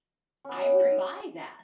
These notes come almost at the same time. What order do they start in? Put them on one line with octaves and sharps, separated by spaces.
C#4 B3 F#3